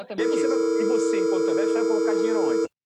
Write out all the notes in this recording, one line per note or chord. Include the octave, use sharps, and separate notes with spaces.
E4 A4 A#4